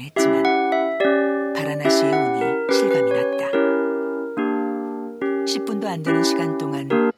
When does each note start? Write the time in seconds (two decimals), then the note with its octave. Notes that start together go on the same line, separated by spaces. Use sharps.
0.16 C#4 E4 G4 E5
0.45 F#5
0.72 E5
1.00 C#4 G4 D5
1.85 C#4 E4 G4 E5
2.13 F#5
2.41 A#4
2.69 C#4 G4 B4
2.91 B4
3.11 C#5
3.33 C#5
3.53 C#4 E4 G4 A#4
4.37 A#3 D4 G4
5.21 C#4 G4
6.06 C#4 E4 G4
6.90 A#3 D4 G4 A#4